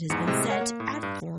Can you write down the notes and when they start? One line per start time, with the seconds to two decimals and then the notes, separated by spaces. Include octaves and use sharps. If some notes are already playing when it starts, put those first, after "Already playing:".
0.10 E2 G#2 C#7
0.27 A2 C3 G#3
0.48 A#4 C#5 F#5
0.61 A#3
0.80 A2
1.03 G2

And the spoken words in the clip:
has been set at $4